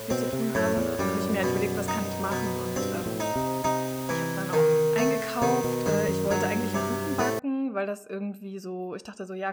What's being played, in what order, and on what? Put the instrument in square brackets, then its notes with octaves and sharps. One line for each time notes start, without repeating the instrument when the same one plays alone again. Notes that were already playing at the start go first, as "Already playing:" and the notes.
Already playing: [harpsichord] A2
[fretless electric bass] B2 [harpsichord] C4
[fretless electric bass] C3
[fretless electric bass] F#2 [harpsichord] A2
[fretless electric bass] E2
[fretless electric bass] F#2 [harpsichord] G3
[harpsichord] B2
D#4
B2
[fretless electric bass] G2 [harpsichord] C4
[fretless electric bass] A2
[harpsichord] D#4
[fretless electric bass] C3
[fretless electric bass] C3 [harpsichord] D#4
[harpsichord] E3
D#3
A3
[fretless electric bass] C3 [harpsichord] D#3
[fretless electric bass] B2
[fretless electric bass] G2 [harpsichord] D#3
[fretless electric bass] F#2
[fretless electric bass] G2 [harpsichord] F#3
[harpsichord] C3
[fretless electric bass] A2 [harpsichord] A3